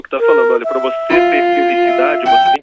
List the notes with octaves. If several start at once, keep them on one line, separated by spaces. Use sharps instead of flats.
A#4
E5
F4
E5
G5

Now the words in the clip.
que está falando, olha, para você ter felicidade, você tem